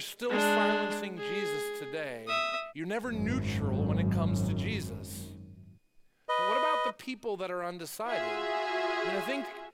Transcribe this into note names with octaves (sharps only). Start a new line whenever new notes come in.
G#3 D4
G#4
E5 D#6
G#1 F#2
B4 D#5
F4 F#4 G#4 E5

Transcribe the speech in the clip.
still silencing Jesus today. You're never neutral when it comes to Jesus. But what about the people that are undecided? I mean, I think